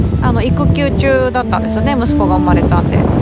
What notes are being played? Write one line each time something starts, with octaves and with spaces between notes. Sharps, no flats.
E3
G3
A3
D4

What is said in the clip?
あの育休中だったんですよね息子が生まれたんで。